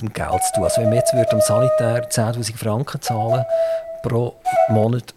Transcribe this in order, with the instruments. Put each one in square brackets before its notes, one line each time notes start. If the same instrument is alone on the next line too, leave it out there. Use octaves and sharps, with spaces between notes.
[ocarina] F#5
E5
D#5
E5
D#5
E5
E5
E5
D#5
D#5
F#5
E5
E5
F#5
E5